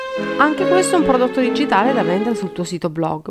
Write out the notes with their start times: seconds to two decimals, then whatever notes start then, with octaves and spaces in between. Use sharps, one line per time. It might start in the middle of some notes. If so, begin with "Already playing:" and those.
Already playing: C5
0.17 E3 G#3 C#4
0.58 D#3 G#3 C#4 C#5
0.99 F#3 C4 A4
1.41 D#3 A3 C4
1.82 E3 A3 C#4 G#4